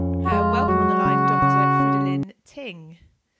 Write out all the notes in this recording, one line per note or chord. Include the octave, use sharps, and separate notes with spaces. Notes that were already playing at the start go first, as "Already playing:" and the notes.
Already playing: F2 C#4
F#4
G#3 F4
F#3 F#4
C#3
C#3
C#4